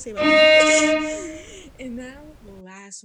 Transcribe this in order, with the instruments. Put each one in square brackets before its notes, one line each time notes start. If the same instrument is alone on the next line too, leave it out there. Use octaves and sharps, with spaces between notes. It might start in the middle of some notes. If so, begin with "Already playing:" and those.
[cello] D#4